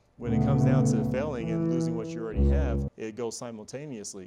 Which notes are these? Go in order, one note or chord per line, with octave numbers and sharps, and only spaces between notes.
D2 A#2 C#3 A3 B3
E3
C#2